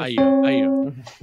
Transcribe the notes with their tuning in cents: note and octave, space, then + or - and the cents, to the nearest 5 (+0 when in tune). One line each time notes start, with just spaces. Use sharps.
C4 +45 C#5 +0